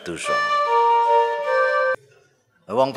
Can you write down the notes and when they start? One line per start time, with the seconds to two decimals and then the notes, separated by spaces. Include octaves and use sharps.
0.26 D5
0.67 A#4
1.06 A#4 D5
1.45 C5 D5